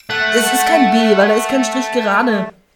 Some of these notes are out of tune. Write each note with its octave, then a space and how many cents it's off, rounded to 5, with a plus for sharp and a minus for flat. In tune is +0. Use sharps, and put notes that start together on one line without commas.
A3 -5 F#5 +0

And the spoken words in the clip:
Es ist kein B, weil da ist kein Strich gerade.